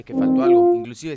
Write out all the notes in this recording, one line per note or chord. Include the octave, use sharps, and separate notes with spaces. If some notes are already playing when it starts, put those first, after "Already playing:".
F2 D#3 G3 C4
F4